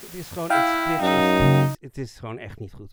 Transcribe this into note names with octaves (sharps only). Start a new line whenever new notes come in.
E4 F5 G5
F#2 D#4
C#3 A#3